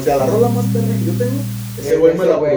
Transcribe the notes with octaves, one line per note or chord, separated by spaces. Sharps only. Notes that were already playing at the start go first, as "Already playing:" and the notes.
A#2 G3 C4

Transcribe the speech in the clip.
O sea, la rola más perra que yo tengo, ese Es güey me la güey.